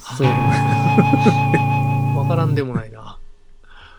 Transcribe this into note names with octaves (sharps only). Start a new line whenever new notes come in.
A2 C#3 G#5